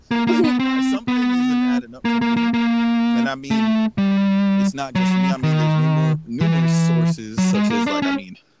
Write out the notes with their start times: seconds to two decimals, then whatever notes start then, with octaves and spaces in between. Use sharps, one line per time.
0.11 A#3
0.27 A#3
0.44 B3
0.59 C4
1.08 B3
2.05 A#3
2.22 A#3
2.37 A#3
2.54 A#3
3.51 A3
3.98 G3
4.95 F#3
5.43 D#3
6.41 E3
7.38 F#3
7.54 G#3
7.70 A#3
7.86 D4
8.02 C#4